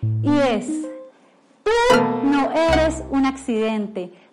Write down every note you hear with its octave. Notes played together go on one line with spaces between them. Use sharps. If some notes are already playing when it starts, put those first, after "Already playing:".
A2
B3
D#4
C5
B2 A3 A#3 B5 F6
C2 F#5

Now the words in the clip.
Y es, tú no eres un accidente.